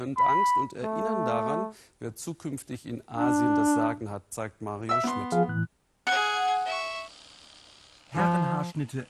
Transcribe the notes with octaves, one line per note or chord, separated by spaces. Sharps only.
B5
A3
D4
E5 E6
B3 C6
F3 G#4 F5
A2 E3 F#6
G#4 F#5 G#6
E5 C#6
F3